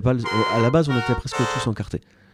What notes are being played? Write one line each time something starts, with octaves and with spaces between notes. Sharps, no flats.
F#4 G#4 A#4 C6
F#4 A#4
G#4 A4 C5 D5 F#5 A#5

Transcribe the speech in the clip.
pas, à la base on était presque tous encartés.